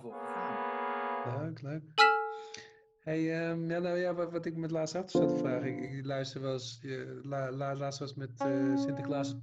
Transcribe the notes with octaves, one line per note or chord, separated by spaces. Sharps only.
A#3 B3 G#4 B4 C#5 F5
A4 G#5 E6 F6 B6 E7
D3 F3 B3 F4 C5
C#4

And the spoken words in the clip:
voor gegaan. Leuk, leuk. Hey, um, ja, nou ja, wat, wat ik met laatst af zat te vragen. Ik, ik luister wel eens, uh, la, la, laatst was met uh, Sinterklaas het